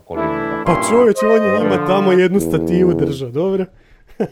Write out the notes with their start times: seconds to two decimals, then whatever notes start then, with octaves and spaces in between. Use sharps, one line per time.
0.15 E3 A3 D4 E4
0.65 G2 A#2 C#4 E4 C6
1.16 C5 D#5
1.59 D3 F3
2.37 E2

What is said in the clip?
kolingera. Pa čovječ, on je njima tamo jednu stativu držao, dobro?